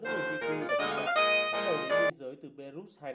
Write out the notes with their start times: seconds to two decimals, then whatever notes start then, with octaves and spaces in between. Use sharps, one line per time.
0.04 D#2 D3 F3 C5
0.41 A#2 G#3 A#4
0.51 G#4
0.60 F4
0.69 D5
0.78 D2 D3 G#3 D#5
0.88 F5
0.97 D#5
1.06 F5
1.15 A#2 G#3 D#5
1.52 A#2 F3 G#3 D#5
1.90 A#2 G#3 D5